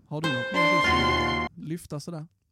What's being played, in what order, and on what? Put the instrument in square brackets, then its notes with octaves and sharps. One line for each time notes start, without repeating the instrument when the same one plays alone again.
[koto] C5
[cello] D4 [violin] C6
[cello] D#2 A#3 [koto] F4 F#4